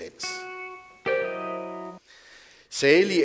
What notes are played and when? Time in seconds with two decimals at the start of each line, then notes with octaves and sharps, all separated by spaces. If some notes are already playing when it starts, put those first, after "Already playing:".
0.23 F#4
1.06 G4 A#4 C5 D5 G5
1.21 F#3 E4 D#5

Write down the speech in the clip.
dans. Salige